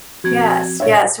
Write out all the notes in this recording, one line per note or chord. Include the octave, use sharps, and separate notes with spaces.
F3 C4 F#4 G#6
D4 C#5 E5 F5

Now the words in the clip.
Yes, yes.